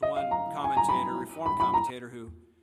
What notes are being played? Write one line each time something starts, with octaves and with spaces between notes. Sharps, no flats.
D#5
F5
A#5
G#5
A#5
B5
B5
B5
A#5